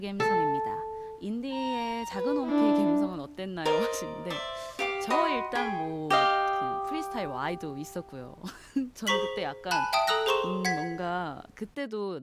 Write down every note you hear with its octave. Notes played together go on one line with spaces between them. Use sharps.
A4
A#5
B4
D4 E4
A#4 C5 D5 D#5
C5 D5 E5
G4 F5 D6
F#4 D#5 B5 C6
G#4 G5 B5 C#6
G4 D#5 F5
G#4 C5 A#5 C#6 B6 F#7
G#5 A5 B5 F#6
E5 G5 A5 D#6 D7
A4 A#5 D#6 E6 F#6 A#6
G#4 C5 A#5 C6 C#6 E7
F#5 G#6 B6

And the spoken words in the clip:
감성입니다. 인디의 작은 원피 감성은 어땠나요? 하시는데, 저 일단 뭐, 그 프리스타일 와이도 있었고요. 저는 그때 약간, 음, 뭔가, 그때도